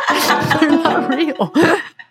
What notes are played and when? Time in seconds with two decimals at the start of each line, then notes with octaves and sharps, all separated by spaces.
0.10 D4
0.24 F3 G#3 B3 D4
0.40 D#4
0.55 D#4
0.69 E4
0.85 D3 F#3 A#3 F#4